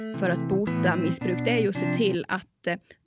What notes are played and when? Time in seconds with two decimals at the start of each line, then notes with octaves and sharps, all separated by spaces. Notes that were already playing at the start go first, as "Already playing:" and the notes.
Already playing: A3
0.14 C3 E3
0.67 A2 E3 B3
0.94 C4
1.21 B2 D4
1.75 C3 F3 D4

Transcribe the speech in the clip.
för att bota missbruk det är ju att se till att, eh,